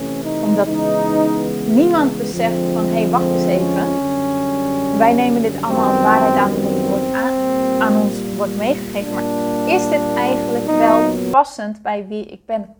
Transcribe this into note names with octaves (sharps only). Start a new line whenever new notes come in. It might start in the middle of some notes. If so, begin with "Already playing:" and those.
Already playing: C3 E3 A3 C#4
D#4
C#3 E3 G#3 B3 D#4
F2 D3 F3 G#3 C4
C4
C#4
F#2 D3 G3
F#2 D#3 G3 B3 C4
C4
A#2 G3 A#3
A#2 G3 A#3 D4
A#2 F#3 B3 D#4